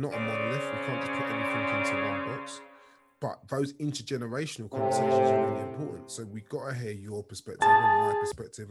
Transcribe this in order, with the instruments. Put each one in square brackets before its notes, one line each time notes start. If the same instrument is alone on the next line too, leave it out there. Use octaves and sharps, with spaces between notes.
[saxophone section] C#3 C4 C#4 [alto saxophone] D5
[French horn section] A2 C3
[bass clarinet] G#4 [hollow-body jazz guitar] A5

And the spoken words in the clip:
not a monolith. We can't just put everything into one box. But those intergenerational conversations are really important. So we got to hear your perspective and my perspective